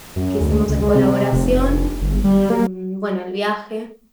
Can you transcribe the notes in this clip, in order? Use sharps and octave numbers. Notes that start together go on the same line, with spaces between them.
F#2
D2
C#2
G#3
C3
F1
G1
G3
A#3